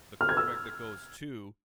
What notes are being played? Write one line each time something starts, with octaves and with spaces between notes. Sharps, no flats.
F6
G#6
E6